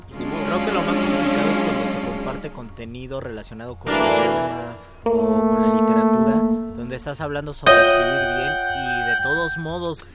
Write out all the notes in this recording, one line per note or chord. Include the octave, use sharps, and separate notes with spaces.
F#3 G#3 C#4 D4 F4
D2 E3 D4 A#4 F5
A3 A#3
F4 C#5 D#5 E5 F#5 G5 G6